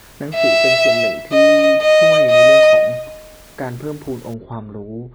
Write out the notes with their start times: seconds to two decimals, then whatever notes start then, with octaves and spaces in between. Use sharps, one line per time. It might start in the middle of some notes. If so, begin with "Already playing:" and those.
0.35 E5
1.33 D#5
1.81 D#5
2.30 D#5